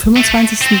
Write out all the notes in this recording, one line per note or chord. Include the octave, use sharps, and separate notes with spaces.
A3
C4